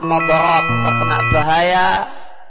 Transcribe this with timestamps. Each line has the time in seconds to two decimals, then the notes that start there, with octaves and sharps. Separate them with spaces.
0.03 E3 C#6
0.19 E6 B6 D#7
0.36 C#6
0.52 E6 B6 D#7
0.69 A#2 C#6
0.85 E6 B6 D#7
1.02 C#6
1.19 E6 B6 D#7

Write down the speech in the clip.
madarat, terkena bahaya